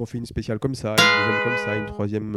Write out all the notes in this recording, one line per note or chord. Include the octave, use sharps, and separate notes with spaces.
G#3 B4 F5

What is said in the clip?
on fait une spéciale comme ça, une deuxième comme ça, une troisième